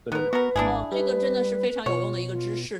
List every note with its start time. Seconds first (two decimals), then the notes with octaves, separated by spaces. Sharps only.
0.12 D#3 B3 A#4 B4
0.33 B3 F#4 A#4
0.56 G#1 D4 E4 G#4
0.92 G3 B4
1.86 B2 F4 C#5
2.32 F4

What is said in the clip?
对对对。哦，这个真的是非常有用的一个知识。